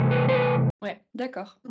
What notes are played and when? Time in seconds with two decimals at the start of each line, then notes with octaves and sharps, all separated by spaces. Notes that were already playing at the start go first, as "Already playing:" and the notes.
Already playing: C3 E3 A3
0.11 B4
0.29 C5
0.34 B4